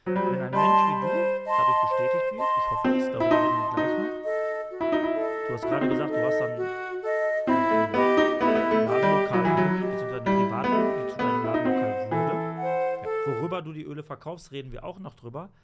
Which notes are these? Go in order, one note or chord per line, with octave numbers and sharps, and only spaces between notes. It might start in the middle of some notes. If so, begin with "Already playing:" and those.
F#3 C5
G3
F#3
G3 D#5 A5 C6
C5
D#5 A5 C6
C5
D#5 A5 C6
C4 C5
E4
D#4 D#5 A5 C6
D#4 F#4
A4 D#5
F#4
E4
D#4
E4
A4 D#5
E4 F#4
D#4
C4
D#4
A4 D#5
F#4
A4 D#5
C4 E4
A3
B3 G4 D#5
D#4
B3 E4
A3
B3
A3
G4 D#5
G3
F#3 E4
E3
F#3
G4 D#5
G3 E4
B3
A3 G4 D#5
B3 A4
E4
D#4
C4 C5 F#5
E3 A4
C5 F#5
A4